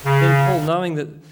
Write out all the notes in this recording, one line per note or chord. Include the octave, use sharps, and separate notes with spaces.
C#3